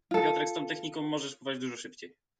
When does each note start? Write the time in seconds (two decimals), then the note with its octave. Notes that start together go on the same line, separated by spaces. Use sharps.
0.11 F4 A4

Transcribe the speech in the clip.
Piotrek z tą techniką możesz pływać dużo szybciej,